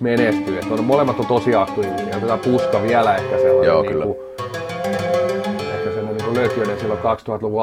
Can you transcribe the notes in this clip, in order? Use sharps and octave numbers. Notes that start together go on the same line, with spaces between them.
D4
D4
D4
D#4
D#4
D4
C#4
C#4
D4
D4
C#4
A#3
G#3
G3
F#3
F3
E3
D#3
D3
C#3
C3
B2
E3
F3
G3
E3
F3
F#3
G3
G#3
D3
C#3
C3
C#3
C3
B2
F2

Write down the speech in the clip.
menestyy. Että on, molemmat on tosi aktiivisia. Otetaan puska vielä ehkä sellainen Joo, niin kuin, ehkä sen niin Lötjönen silloin 2000-luvun